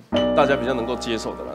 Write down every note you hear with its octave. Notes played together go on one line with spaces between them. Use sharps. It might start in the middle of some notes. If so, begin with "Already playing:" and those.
B1 D5 F#7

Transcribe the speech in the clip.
大家比较能够接受的了。